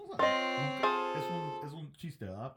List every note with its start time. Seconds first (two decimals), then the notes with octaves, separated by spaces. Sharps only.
0.19 C4 F4 C#5 D#5
0.83 F4 G#4 A4 C5